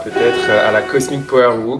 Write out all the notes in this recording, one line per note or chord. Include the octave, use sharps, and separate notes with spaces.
F#4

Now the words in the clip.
peut-être à la Cosmic Power